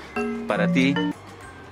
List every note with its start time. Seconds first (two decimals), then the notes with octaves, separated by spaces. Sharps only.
0.16 A#3 G#4
0.56 F3
0.96 D4 A#4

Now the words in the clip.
para ti,